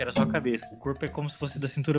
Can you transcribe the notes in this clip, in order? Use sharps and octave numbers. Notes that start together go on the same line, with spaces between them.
A1 D#2 G#3 G#5 C#6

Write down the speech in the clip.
era só a cabeça. O corpo é como se fosse da cintura